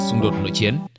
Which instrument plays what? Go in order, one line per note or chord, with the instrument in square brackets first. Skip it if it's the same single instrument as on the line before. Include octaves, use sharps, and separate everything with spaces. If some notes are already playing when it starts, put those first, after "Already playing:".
Already playing: [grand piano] G3 [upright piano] C#4
[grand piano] E3